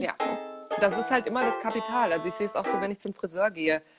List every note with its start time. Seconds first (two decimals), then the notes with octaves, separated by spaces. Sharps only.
0.20 C4 D#4 G#4 A4
0.71 G#4 A4 D#5
0.91 E3 F#5
1.41 F4 G4 A4 C5
1.70 A3
2.64 C4 E4 G4 B4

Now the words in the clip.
Ja. Das ist halt immer das Kapital. Also ich sehe es auch so, wenn ich zum Friseur gehe